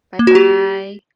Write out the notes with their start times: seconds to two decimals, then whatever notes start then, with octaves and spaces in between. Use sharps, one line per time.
0.19 A#3
0.27 F#4
0.35 G4